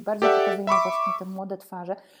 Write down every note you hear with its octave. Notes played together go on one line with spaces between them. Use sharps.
G4 A4 D5 E5 F#5
E5 B5 C#6 D6